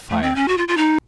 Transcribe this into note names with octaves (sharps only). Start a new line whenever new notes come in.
A3
C4
C#4
F#4
F4
F4
D#4